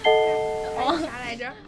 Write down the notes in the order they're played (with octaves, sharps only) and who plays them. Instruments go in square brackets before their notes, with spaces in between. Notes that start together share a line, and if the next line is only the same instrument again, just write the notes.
[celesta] A4 D#5 F#5 A5 C7 G7